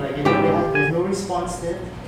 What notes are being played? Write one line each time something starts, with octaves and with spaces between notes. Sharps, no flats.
G#2 C#3 E3 G4 G5
G#5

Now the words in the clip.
Like you know, they have, there's no response to it.